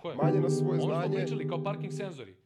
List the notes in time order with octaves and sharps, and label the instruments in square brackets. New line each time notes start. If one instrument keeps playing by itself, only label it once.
[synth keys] D3 D#3 B3 G4 G#4